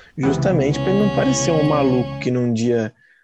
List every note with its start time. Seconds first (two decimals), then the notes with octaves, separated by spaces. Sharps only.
0.23 C#2 C3 E3 B3
0.71 C#4